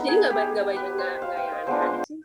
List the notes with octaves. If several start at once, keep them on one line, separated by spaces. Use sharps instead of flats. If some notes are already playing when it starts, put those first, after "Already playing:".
Already playing: B3 D#4
G#4
G4
B4
C5
F5
G5
D#5
G#3 B3 D4 F4 C5
C5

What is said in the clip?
Jadi nggak nggak banyak nggak yang aneh-aneh sih.